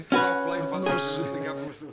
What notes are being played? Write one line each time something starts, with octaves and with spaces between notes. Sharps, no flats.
C#4 F#4 B4
C#3 G#4